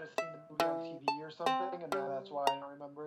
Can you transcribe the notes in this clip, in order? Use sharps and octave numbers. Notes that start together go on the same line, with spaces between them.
E5
E3
A5
C4
G3
A#5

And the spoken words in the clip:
have seen the movie on TV or something, and that, that's why I don't remember